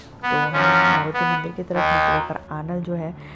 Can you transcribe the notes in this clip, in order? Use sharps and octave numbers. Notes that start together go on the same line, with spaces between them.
B3
F#2 F3 C#4
B3
D#2 D#3